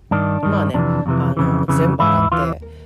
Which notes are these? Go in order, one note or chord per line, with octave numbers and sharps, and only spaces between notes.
G2 D#3 D4
G2 D#3
F2 C3 E3 D4
F2 C3 E3
F2 C#3 E3
F2 C#3 E3
G#2 E3 E4
E3 F4